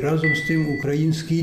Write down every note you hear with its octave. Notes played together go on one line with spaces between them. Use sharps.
B6